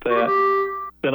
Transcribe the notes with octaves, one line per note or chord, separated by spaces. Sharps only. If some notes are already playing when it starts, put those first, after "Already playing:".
F#4
G4
A#3
G4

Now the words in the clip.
that. Then